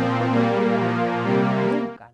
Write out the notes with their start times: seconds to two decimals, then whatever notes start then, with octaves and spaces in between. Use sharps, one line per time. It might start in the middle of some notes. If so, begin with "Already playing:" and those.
Already playing: A#2 F3 C4
0.30 A#2 G3 A#3
0.77 A#2 F3
1.23 C3 G3